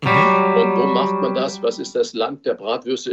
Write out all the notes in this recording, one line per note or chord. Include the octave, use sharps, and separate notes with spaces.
F#3 G3